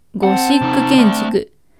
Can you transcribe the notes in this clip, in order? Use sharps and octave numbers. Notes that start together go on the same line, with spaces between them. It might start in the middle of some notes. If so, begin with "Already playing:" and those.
C4 F#5 A5
C3 D#4
A3 D5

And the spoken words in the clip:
ゴシック建築、